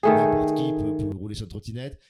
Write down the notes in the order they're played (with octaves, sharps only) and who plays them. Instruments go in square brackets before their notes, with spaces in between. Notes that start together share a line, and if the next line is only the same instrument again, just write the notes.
[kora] D#3 A3 G#4